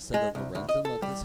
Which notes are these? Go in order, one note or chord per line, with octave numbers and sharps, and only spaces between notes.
G#3
C2
D2
D#5
A4
G3